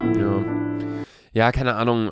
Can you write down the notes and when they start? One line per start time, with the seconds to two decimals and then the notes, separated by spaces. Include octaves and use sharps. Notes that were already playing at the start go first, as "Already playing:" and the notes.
0.01 A1 A2 F3 E4
0.48 D4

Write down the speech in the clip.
Ja. Ja, keine Ahnung.